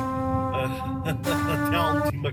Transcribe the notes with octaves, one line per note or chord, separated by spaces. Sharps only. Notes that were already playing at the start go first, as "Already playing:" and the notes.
Already playing: C4
D4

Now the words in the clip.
uh, até à última